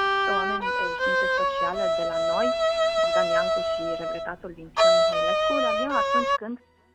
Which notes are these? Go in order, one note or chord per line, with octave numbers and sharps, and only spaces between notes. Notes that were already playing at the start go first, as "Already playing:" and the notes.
Already playing: G4
B4
C5
C#5
E5
E5
E5
D#5
C#5